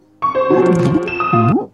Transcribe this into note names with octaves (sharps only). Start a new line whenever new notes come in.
C#6
C5
F#3
F3
E7
D#6
F4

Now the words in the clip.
bou, bou, bou.